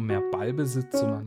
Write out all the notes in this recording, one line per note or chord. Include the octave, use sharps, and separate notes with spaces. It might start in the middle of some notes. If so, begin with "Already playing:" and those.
F#4
C#4